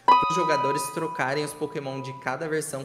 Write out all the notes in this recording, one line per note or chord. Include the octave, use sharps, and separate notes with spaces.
B5 D#6